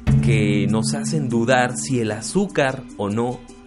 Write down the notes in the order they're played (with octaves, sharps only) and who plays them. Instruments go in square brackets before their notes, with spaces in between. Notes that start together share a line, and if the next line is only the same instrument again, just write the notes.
[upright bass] C#3 A3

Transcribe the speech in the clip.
que nos hacen dudar si el azúcar o no,